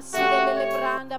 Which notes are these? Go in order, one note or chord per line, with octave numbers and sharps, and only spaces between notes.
A3 F#4 G4
C#5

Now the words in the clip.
side lebranda